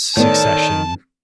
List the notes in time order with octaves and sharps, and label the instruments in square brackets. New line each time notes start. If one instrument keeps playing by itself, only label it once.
[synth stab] A2 B3 [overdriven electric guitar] D#3 [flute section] A4 C#5 D5 [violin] A5